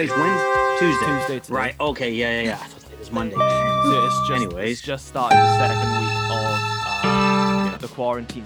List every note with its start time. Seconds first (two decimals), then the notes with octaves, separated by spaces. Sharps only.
0.09 G4 C5
3.36 C2 D#5 D6
5.31 A2 G#3 G#4 G5 A5 E6
7.04 C3 G3 A4 D#6